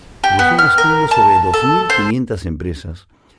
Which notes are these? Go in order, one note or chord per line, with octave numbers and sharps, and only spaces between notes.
G4
B3
F6
A#4
A5
A4
C5